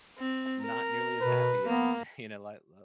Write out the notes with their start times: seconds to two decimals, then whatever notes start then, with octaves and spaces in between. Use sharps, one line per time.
0.18 C4
0.62 A#4
1.21 B2 B4
1.65 A#3 B3